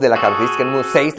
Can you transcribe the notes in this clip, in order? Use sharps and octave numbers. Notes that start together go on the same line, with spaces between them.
F#4 G#4 A4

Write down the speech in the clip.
de la característica número 6